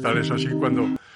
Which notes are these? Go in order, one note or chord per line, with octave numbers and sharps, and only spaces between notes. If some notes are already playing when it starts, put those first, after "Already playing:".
Already playing: C3
D#3
C3
D#4
C4